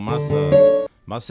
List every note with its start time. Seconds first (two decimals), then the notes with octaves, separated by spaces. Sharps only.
0.08 D3
0.30 D3
0.51 D4 C#5